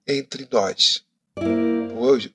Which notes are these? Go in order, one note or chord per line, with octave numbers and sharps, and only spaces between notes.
A#3 E4 C5 D5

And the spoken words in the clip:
entre nós. Por,